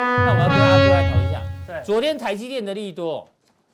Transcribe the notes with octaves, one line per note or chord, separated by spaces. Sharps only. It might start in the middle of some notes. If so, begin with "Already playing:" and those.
Already playing: B3
F#2
A2
C#3
D3 C#4
A2
G2
F#2
E2
F#2